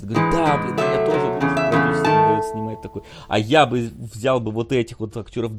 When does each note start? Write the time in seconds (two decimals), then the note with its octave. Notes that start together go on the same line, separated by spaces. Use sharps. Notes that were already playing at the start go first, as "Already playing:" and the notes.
0.15 G#2 E3 G#3
0.46 G#2 E3 G#3
0.78 C3 F#3 A3 E5
1.10 C3 F#3 A3
1.41 E2 C#3
1.57 E5
1.72 E2 C#3 A3
2.05 D#3 A3 A5